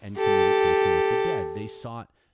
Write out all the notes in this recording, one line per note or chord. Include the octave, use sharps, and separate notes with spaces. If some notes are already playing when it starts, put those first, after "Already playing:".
G4 A4